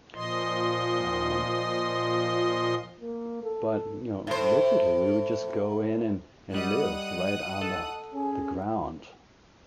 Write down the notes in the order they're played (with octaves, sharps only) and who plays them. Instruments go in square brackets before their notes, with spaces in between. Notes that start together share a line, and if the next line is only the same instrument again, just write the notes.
[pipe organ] A#2 F3 D#5 C6
[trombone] A#3
A4
[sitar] A2 C5
[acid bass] G3 [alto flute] D#5 [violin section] F#5 D#6 F#6
[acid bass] A4
[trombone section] C#4 G#4 [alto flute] G#5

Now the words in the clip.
Um, but you know, literally, we would just go in and, and live right on the the ground.